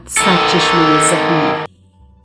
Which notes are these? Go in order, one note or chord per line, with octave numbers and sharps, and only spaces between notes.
D#3 A4